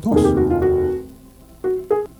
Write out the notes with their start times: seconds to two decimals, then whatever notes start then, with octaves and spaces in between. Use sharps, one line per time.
0.11 F1 D#2 D#3 G#4
0.25 G4
0.37 F#4
0.50 F4
0.62 F#4
1.64 F#4
1.90 G#4